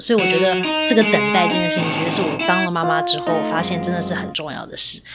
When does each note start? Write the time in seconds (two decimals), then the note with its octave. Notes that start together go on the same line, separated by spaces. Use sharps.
0.19 F#3
0.65 D#4
1.02 G#3
1.51 D#4
1.78 A2 D#3
2.41 E4
2.83 F4
3.27 A3 D#4 D#5
3.58 F#2 G#3 C4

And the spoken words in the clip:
所以我觉得这个等待这件事情，其实是我当了妈妈之后发现真的是很重要的事。